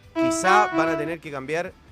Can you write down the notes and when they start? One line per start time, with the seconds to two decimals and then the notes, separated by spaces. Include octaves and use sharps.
0.16 E4
0.44 F#4
0.72 E4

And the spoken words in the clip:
quizá van a tener que cambiar